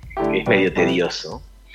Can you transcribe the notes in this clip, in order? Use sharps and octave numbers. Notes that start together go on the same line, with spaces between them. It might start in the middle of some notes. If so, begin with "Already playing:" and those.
D3 A3 E4 G4
B2 G3 D4 G4 B4
B2 G3 E4 G4 B4